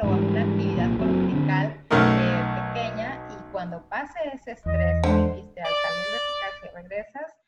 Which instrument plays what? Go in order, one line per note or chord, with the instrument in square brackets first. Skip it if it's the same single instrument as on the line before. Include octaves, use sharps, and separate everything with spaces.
[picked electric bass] G#2 E3 G3
C2 A#2 F3
F#1 F#3 C4
D3 C4
[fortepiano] B1 A3 C#4 D#4 A#4
[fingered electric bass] E2 [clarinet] D#5
[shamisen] D3 [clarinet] G#3 [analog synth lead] C5
[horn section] D5